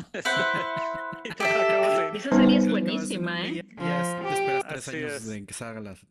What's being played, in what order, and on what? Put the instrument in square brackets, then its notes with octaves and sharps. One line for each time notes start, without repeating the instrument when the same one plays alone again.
[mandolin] E4 B4 C5 F#5
G4 A4 E5
[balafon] G3 B3 C#4 D#4 B4 C5
[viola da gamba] F3
G4